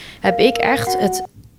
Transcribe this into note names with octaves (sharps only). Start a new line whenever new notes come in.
A#4 F5
A#4
F#4 F#5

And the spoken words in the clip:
heb ik echt het,